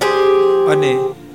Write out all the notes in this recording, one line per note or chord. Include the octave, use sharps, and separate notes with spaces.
G4 G#4 C5